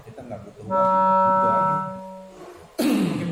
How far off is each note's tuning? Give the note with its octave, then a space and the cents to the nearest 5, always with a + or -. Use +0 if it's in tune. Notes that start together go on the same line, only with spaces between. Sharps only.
F#3 +35